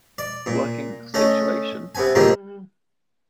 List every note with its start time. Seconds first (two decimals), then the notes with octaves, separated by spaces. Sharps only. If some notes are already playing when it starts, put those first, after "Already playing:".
0.18 D5
0.46 A#2
1.14 A3 C#4 D#5
1.95 C3 B3 G#5
2.15 G#2 D3 F3 G3 G#3 A#3